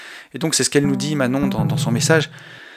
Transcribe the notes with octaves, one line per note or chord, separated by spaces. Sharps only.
G3
G3
B2 D3 E3